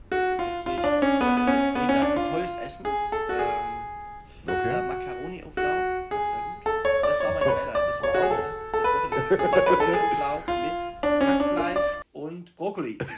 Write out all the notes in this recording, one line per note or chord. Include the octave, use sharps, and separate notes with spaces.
F#4
F4
F4
F4
D4
C#4
B3
B3
C#4
B3
C#4
D4
F4
G#4
A4
F#4
G#4
F#4
F#4
G#4
A4
C#5
D5
C#5
C#5
B4
D5
C#5
F#4
G#4
A4
A4
B4
A4
G#4
C#5
B4
A4
G#4
F4
D4
C#4
D4
F4
D5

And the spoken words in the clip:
wirklich, ich hatte Freitag ein tolles Essen. Ähm, Okay. äh, Macaroni-Auflauf, war sehr gut. Das war mein Oh, Highlight des wow. Wochenende. Das Wochenende ist der Macaroni-Auflauf mit Hackfleisch und Brokkoli,